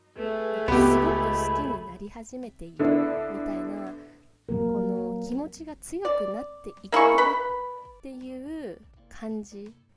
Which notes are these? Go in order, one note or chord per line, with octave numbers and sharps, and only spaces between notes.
A3 G#4 B4
C#2 B3 G4
B5
D3 B3 D4 E4
F#3 A#3 A#4
D5
A#3 E4 G#4 C#6
B4 B5